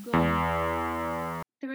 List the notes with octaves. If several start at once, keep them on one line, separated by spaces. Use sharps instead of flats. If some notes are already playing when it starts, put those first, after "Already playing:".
E2